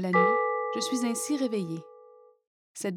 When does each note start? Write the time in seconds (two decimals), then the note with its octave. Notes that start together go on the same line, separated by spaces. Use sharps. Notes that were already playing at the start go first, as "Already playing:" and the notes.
0.13 A4 B4 G#5 D6 B6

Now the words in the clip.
la nuit, je suis ainsi réveillée. Cette